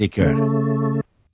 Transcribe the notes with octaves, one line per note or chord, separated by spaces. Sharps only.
C#3 A3